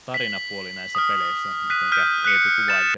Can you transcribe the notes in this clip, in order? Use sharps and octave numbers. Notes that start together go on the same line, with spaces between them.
B6 F#7
D#6 F6
F#6 B6 D#7
F6 G6 B6 D#7
F#6 B6 C#7
A6 E7